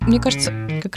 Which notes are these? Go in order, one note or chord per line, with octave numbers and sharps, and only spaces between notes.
A#1
C#3
A2
D#3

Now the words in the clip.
мне кажется, как